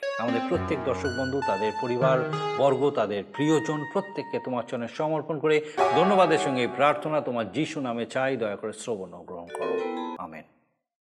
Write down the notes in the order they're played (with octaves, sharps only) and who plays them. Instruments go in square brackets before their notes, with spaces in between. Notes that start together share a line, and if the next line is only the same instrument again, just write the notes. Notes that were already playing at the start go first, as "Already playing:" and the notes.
[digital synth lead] C#5
C4
F#2
F#6
A5
D#3
G#4
[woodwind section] A#5
[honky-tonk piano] F#4 G4 C#5 E5 G#5 D6
[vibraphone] F#4 A4 D5
C4 F4 A4 A#4
B3 E4 B4 C5 G5 A#5
G#4 A5 B5